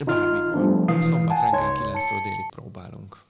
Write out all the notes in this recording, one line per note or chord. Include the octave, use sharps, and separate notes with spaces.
G#1 D#4 F4 F6
F3 G3 A3 B3 D4
B2 E3 F5 D#6 C7
F#5 G#5 A5
C#2 D#4 C#5 C6 G#6
A5 C#7